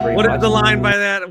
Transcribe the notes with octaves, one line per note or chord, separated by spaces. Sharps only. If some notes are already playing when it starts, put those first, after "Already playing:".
Already playing: C#2 B2 E5 F#5
C#2 B2
C#2 B2
B2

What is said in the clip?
Pretty What much. is the line by that?